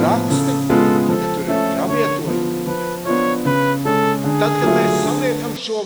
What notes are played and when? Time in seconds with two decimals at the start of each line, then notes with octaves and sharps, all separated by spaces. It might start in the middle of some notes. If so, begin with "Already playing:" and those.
Already playing: A2 F3 B3 F4
0.30 C#3 A4
0.69 G#3 B3 F4 A4
1.09 F3 A4
1.48 A3 C#4 A4
1.87 D3 C#5
2.27 F3 B3 F4
2.67 F3 B4
3.05 B3 D4 F4 C#5
3.45 C#3 B4
3.85 G#3 C#4 A4
4.24 D3 G#4
4.63 F#3 A3 F4
5.03 D3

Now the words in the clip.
raksti, bet tur ir pravietojumi. Un tad, kad mēs saliekam šo